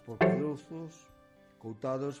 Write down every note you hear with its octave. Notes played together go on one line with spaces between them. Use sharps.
E3 F#3 G4 A4 C5 C#5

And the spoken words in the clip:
por Pedruzos, Coutados,